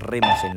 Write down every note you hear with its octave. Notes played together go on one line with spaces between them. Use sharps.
A5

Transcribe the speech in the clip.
remos en